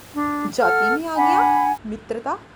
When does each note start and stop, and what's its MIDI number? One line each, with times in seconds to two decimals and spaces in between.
0.14 0.46 62
0.60 0.94 69
0.60 0.94 78
0.60 0.94 89
1.16 1.72 62
1.16 1.72 78
1.16 1.72 80
1.16 1.72 83